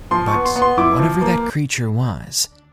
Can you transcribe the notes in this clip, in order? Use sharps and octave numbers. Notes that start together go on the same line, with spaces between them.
F3 C6
C#6
B3
C6
B3
C6
E4 D6
F3
A#3